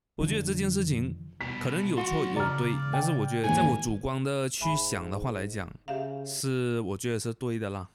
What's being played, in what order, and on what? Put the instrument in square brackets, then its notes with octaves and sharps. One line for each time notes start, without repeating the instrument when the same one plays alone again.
[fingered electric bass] F1 D3 F3
[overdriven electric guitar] C2 B2 [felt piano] B6
[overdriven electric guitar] F#3 C6 [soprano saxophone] F#4
[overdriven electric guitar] C#3 [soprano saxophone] D5 [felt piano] A#5 F6
[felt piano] G5
[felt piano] D#2 G#2 [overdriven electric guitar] F#4 G#4 [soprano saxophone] G#5
[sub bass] E1 [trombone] G#2 [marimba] E5 G#5 B5
[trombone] C#3 [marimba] G4 E5 F5